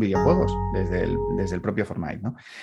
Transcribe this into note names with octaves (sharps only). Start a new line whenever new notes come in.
G1 F#2 G#4 A#5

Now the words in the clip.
videojuegos desde el, desde el propio Fortnite. ¿no?